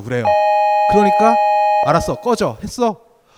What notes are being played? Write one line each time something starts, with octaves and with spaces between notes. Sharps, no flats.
D#5 G#5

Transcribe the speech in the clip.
그래요. 그러니까 알았어, 꺼져 했어.